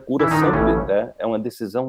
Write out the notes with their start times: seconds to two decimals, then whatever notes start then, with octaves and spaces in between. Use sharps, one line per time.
0.19 E3 E4
0.31 D#3 D#4
0.42 D3 D4
0.53 A1 A2 C#3 E3 C#4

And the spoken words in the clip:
cura sempre é, é uma decisão